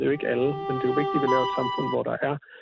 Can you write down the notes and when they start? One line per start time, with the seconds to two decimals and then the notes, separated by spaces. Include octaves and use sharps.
0.19 G4
1.27 B5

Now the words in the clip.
Det er jo ikke alle, men det er jo vigtigt, at vi laver et samfund, hvor der er